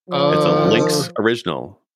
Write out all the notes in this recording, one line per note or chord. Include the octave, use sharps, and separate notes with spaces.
F3